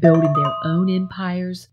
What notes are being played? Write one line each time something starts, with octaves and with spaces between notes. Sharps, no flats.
E5
C#6
C#6
D#6
C6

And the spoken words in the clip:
building their own empires